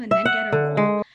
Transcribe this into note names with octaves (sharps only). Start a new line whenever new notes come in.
E5
F#5
D3
G#3